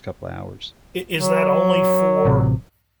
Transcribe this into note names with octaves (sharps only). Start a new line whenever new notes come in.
F#3
A1 C3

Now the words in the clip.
couple of hours. Is that only for